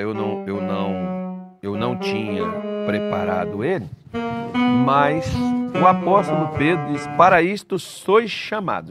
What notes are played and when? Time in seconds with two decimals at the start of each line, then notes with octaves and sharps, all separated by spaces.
0.14 G3
0.53 F#3
1.74 F#3
2.00 G3
2.27 G#3
2.40 A3
2.52 G#3
4.14 A#3
4.54 B3
4.94 C4
5.34 B3
5.74 F#3
6.01 F3
6.15 D3
6.27 D#3
6.54 D3
6.94 D3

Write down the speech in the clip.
Eu não, eu não, eu não tinha preparado ele, mas o apóstolo Pedro diz: Para isto sois chamados.